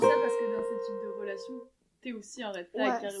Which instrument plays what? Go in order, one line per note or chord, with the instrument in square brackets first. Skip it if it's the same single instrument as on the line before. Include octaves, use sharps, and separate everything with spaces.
[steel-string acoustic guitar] A#4 C5